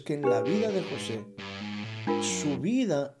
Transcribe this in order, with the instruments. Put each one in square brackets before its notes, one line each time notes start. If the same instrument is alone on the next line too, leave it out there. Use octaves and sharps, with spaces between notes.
[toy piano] D4 G4 B4
[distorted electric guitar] G#2
G#2
A2
G#2
G2
G#2
A2
[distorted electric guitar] G#2 [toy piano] D4 F4 A#4
[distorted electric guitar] F#2